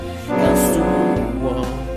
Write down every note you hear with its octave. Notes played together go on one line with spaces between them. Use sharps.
C#3 F#3 B3 D4
C#3 F#3 B3 D4